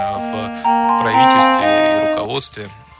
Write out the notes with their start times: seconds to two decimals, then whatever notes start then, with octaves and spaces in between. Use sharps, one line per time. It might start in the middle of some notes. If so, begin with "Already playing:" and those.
Already playing: D#5 G5
0.16 A#3
0.65 A#3 G5 A#5
0.84 A#5
0.89 G#5 C6
1.13 C4 G5 A#5
1.38 F5 G#5
1.63 D#4 F5